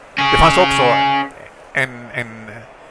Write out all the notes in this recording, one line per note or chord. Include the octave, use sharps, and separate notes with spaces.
C#4 G#4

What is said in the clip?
det fanns också en, en,